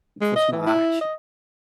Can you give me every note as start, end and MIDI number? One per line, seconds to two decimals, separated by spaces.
0.21 0.36 56
0.36 0.51 75
0.52 0.63 52
0.67 1.01 64
1.01 1.14 75